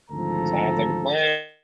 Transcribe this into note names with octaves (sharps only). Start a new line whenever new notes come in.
G#1 D2 F3 A4 A#5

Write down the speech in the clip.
Sounds like a plan,